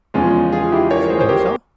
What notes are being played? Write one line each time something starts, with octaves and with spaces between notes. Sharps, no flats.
E2 C#3 F3 G#3 C#4 F4
F4 G#4
E4 G4
A#4 C#5
G#4 C5
C5
G4 A#4